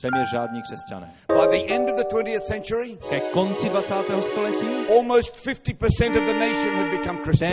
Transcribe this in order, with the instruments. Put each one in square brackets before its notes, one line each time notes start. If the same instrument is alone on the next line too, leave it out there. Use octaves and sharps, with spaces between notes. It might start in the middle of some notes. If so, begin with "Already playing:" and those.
[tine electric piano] G5 F6
E4 G#4 C5 C#5 D#5
G4 D5 F#5
[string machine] D#4 F#4 G#4 B4 C#5 D#5
[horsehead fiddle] D4 A#4